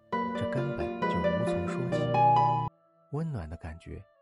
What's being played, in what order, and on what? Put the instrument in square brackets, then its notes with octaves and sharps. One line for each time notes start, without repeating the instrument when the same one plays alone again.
[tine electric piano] F#3 A#3 [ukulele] B4
[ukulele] D5
F4
F4
[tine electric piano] F3 G#3 [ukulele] B4
[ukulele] D5
F4
F4
[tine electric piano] B2 D#3 [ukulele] D5
[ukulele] G#5
B5